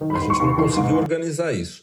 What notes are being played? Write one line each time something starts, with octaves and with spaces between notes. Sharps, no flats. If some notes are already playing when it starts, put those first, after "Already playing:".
D#3
B5
C6
D#2
C#6
D#2 C6
E3 C6
G#2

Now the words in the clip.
Mas a gente não conseguiu organizar isso.